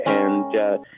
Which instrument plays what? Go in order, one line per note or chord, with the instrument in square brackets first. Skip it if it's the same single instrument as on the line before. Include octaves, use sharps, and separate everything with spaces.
[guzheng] G#3 C#4 A#4 E5 G5